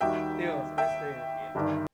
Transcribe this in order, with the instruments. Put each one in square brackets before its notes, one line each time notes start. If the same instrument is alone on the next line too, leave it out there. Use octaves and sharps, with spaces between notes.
[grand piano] D#2 D#3 G3 D#4 F#4 [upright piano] E5 G5
[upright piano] E5 G5
[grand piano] G1 G2 D#3